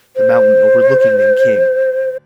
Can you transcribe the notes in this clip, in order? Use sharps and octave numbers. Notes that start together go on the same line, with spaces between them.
C5